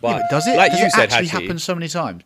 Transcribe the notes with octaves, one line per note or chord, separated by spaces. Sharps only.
F5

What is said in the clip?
But, Yeah, but does it? Like does you it said, actually happen so many times?